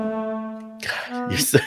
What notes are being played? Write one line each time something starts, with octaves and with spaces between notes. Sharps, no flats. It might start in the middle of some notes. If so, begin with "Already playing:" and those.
Already playing: A3
B3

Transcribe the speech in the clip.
You're, su-